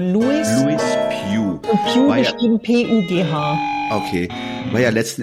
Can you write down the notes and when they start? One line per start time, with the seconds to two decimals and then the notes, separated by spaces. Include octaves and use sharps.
0.20 A3 C4 C#5
0.78 B2 D#3 A3 C#5 E5 A5
1.64 G#4
1.84 G#3 A#3 A#5
2.84 G#3 G#4
3.15 D4 B4 C#5
3.39 G5 G#5
4.30 A#2 C4 F#5
4.61 G2 B2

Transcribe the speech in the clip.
Louis, Louis Pugh. Und Pugh geschrieben ja, P-U-G-H. Okay, war ja letzten